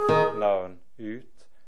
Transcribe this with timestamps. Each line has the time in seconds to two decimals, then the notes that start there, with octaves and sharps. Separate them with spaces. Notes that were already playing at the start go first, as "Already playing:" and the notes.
Already playing: G#4
0.09 D#3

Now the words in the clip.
navn ut